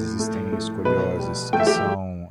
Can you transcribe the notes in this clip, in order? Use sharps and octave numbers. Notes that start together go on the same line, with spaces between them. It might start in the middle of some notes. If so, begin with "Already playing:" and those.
Already playing: A2
A3
A3
B2 B4
G3
A3 G5
E5
G4 G5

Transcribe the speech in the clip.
existem escolioses que são